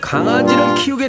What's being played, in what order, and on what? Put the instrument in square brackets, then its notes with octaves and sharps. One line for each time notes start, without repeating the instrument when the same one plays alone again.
[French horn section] G2 A#2
[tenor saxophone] F4